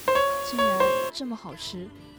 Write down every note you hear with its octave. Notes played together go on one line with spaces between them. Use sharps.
C5
C#5
C#5
C5